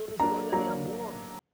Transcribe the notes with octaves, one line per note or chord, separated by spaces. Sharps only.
F#3 A#3 D4 A#5
F#3 A#3 D4 A#5